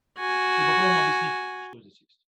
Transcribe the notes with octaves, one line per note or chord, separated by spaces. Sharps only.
F#4 G#5